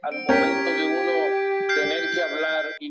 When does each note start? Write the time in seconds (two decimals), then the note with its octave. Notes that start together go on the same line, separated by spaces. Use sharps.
0.12 C4 D7
0.29 C#4 G4 A#4 G5 G#6 B6
1.69 F6 G6 C7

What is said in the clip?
al momento de uno tener que hablar y